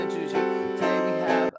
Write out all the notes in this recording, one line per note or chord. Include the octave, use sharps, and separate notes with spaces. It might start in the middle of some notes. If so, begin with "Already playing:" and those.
Already playing: G3 C4 F#4 A4
G3 C4 F#4 A4
F#3 C4 D#4 A4 C5
F#3 C4 D#4 A4 C5